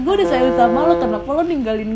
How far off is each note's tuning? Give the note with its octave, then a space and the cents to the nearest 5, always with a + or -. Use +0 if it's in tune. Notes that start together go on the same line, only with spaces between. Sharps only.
F3 -30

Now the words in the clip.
gue udah sayang sama lo kenapa lo ninggalin